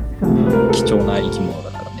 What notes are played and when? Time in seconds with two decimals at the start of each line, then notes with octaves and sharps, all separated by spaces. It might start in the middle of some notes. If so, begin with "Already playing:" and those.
0.23 D2 C3 F3 G#3
0.46 B4
0.53 A#4
0.69 A4